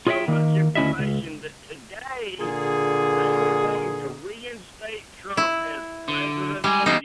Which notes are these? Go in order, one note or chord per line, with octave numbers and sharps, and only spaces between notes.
F4 G#4 C#5 D5 E5 G5
D#3 A#3
D2 C#4 E4 D#5 E5
C#2
A#2 D3 G#4
E4
D3
G3 G#3 G#4
E2 B2 D#4 C5